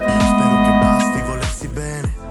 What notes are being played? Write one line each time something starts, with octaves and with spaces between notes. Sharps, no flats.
G#3 A3 B3 D#5